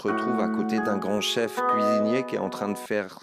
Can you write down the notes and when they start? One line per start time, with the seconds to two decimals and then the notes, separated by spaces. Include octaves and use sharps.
0.08 A2 F#4 F#5
0.78 G#4
1.57 B3
1.69 D#5